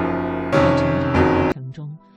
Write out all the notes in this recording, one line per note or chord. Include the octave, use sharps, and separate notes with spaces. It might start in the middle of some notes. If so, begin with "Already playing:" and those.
Already playing: F#1 F#2 F3 D#4
F2 C3 D#3 C#4
F#1 F2 D#3 F#3